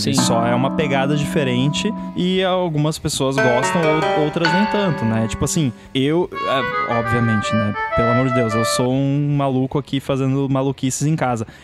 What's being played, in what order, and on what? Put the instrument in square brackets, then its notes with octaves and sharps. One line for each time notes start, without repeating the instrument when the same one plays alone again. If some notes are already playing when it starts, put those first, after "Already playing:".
[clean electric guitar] F#3 C4 D#4 E4 D5 A5
[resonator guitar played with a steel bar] A3
F#3
G#3
G3
[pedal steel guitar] G3 C#5 A5 F#6
[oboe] C#5
B4
G#4
D5
G4
G4
D5
A4
E5
E5
D5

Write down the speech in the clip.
Sim. Só é uma pegada diferente e algumas pessoas gostam, ou- outras nem tanto, né? Tipo assim, eu, é, obviamente, né? Pelo amor de Deus, eu sou um maluco aqui fazendo maluquices em casa.